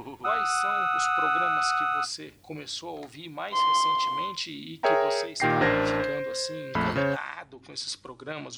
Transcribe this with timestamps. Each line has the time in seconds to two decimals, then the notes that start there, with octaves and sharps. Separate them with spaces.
0.24 F#5 D#6 E6
3.53 C6
4.83 G#4 A#4 C#5 E5 G5 A#5
5.40 A#2 D#3 G4 G5 A#6 C7
5.61 A1 D4 A#4 C5 G#6 A#6
6.00 C5
6.75 A#1 F2 A3 B5
6.96 C#3 C5 C#5 G6